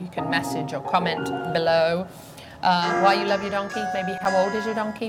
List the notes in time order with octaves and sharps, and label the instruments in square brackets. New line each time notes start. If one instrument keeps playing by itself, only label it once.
[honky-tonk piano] C2 C#4 F5 G#5 A#5 D#6
G4
C#5 F#5 G#5 A5
A#3 F#4 G4 A#4
F#1 F#4 F6 F#6 F7
F5
[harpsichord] D3 F3 G3 A#3
D5
C#5 F#5
C#4 F5 G#5 B5